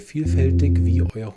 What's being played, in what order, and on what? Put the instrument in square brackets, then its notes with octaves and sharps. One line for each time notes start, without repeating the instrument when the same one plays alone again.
[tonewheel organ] F2